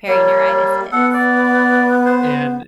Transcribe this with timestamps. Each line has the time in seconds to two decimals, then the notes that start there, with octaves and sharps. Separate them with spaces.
0.07 G3 A#3 C#5
0.92 B3 A4 F#5
1.14 D5
2.05 C5